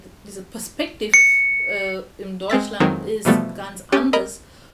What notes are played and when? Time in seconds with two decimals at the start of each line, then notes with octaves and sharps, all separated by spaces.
1.14 C#7
2.50 G#3 C4 A6 B6
2.80 F2 D#3 F#3 G#3 C4
3.25 B2 E3 F3 G3 A3 B3
3.92 C#4 G4 A6 C#7 D#7
4.13 A#4 D#5 A#5 B5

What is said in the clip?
diese Perspektive äh, in Deutschland ist ganz anders